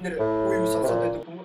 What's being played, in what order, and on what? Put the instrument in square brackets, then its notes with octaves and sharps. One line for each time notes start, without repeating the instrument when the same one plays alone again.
[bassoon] A2
C3
A#2